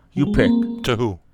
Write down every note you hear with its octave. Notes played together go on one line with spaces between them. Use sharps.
F#3
G#3
C4
A#3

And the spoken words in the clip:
You pick." To who?